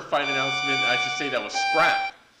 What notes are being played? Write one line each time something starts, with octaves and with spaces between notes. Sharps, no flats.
F#5 D6
G5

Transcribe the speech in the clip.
fight announcement, I should say, that was scrapped.